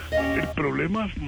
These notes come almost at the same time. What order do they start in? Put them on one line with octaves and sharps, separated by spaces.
D#5 F5 C#4 G4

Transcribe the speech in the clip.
el problema